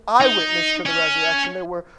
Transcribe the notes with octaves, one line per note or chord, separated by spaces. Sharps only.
D#4
C#4